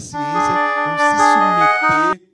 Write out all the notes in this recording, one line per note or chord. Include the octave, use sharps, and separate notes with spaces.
D4
G#4
D5
D4
D4
G#4
D#5
F#5
D#4